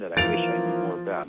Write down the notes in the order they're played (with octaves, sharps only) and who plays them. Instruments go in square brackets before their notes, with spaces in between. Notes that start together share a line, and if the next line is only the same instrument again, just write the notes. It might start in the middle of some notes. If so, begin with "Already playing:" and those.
[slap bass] E3 [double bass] F3 [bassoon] A#3 [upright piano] A6 D7 F7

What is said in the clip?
that I wish I knew more about.